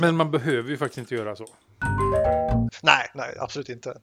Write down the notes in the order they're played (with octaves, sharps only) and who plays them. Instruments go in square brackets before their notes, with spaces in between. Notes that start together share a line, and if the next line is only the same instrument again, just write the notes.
[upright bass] G1 C#3 [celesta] A#5 F#6
[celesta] G4 C6
[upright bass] D2 [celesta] C#5 D#5
[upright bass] D#2 [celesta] B4 D#5 G5
[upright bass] A#1 A#3